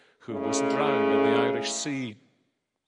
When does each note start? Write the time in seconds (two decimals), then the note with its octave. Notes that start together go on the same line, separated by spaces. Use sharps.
0.30 C#3 G#3 A3 C#4 E4